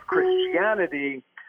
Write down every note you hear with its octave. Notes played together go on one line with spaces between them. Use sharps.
F#4